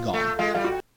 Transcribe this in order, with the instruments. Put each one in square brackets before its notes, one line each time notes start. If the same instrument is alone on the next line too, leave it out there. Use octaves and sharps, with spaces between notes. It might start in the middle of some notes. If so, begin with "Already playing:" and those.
Already playing: [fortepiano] F4
[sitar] A3
[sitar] G#3 [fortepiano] F4
[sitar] G3 [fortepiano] F4
[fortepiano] F#4